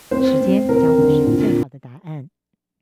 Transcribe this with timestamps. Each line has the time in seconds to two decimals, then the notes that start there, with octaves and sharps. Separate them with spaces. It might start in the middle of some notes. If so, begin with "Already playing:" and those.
0.11 C4 C5
0.40 C4
0.69 C4 A#4
0.98 D3
1.26 A#2